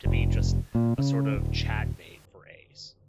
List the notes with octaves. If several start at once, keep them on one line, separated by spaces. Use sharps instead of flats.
F1
A#2
C#3
D#1